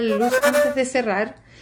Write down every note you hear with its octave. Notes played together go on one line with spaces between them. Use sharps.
C#5
F#5
C5
D5
D5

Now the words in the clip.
la luz antes de cerrar,